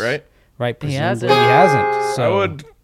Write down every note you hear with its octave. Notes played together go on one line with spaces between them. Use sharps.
C3 G#4 C5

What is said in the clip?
right? Right, He hasn't. he hasn't. So I would